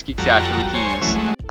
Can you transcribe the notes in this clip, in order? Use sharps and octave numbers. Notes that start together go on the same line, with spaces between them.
F2 G3 F#4 A4 A#5
C5 C#5 G#5
E3 F#3 A3 C#4
F#3 G#3 A3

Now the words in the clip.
O que, que você acha, Luquinhas?